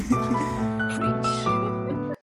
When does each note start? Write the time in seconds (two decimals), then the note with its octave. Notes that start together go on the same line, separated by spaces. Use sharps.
0.12 B2 A3 D6
0.34 B5
0.57 A2 A3
0.80 F#6
1.01 B2 A3 E6
1.24 E6
1.46 A2 F#3 B3 D6
1.91 D3 B3